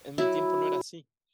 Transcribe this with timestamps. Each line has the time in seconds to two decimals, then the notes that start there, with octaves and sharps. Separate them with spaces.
0.18 F#3 E4